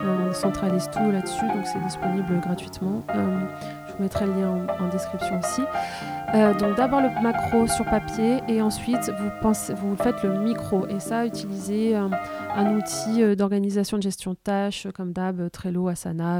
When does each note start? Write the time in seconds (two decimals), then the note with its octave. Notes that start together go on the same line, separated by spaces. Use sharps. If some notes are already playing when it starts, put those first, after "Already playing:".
Already playing: D3 C#5 D#5
0.16 F3
0.43 D3 D5 E5
0.69 D3
0.96 D3 F5 G5
1.23 F3
1.39 G5
1.49 F3 F#5 G#5
1.75 D#2
2.02 D3 F5 G5
2.29 D3
2.56 F#2
2.82 D3
3.09 F#2 D#5 F5
3.35 D3
3.62 D3
3.89 F#2
4.15 F2 D5 E5
4.42 F2
4.68 F2 D5 E5
4.95 F2
5.21 F3 F5
5.33 E5
5.43 F2 D#5 F5
5.74 F2 F5 G5
6.01 D3
6.28 D#2 F5 G5
6.45 D#5 F5
6.54 D#3
6.63 C#5 D#5
6.80 D#2 E5 F#5
6.99 F5 G5
7.07 D#2
7.16 F#5 G#5
7.34 D#2 F5 G5
7.43 F#5
7.51 F5 G5
7.60 D#3
7.69 F5 G5
7.87 D#2 F5 G5
8.13 D#2
8.41 G#2
8.67 G#2
8.93 D#3 D#5 F5
9.20 G#2
9.47 G#2
9.73 G#2
10.00 D#3 D5 E5
10.27 D#3
10.53 D#3
10.79 D#3
11.06 D#3
11.33 D#3
11.59 G2
11.86 G2
12.12 G2 D#5 F5
12.39 G2
12.50 G#5
12.58 G5
12.65 E3 E5 F#5
12.92 C#3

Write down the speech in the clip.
on centralise tout là-dessus, donc c'est disponible gratuitement. je vous mettrai le lien en description aussi. Euh, donc d'abord le macro sur papier et ensuite vous, pensez, vous faites le micro. Et ça, utilisez un, outil euh, d'organisation de gestion de tâches comme d'hab, Trello, Asana,